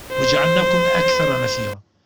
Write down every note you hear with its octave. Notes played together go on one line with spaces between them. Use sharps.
C5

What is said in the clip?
وجعلناكم أكثر نفيرا.